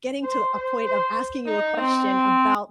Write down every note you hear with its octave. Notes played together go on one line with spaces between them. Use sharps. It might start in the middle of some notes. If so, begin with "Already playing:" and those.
C5
C5
C5
D#4
C4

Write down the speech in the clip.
getting to a point of asking you a question about